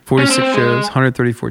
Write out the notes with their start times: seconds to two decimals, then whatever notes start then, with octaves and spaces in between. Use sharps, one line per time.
0.18 C#4
0.30 C4
0.42 C4
0.54 G#3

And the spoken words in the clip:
46 shows 134